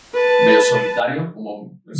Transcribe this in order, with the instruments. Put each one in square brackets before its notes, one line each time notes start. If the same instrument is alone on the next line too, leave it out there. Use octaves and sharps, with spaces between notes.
[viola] B4 A5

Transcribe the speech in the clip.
medio solitario, como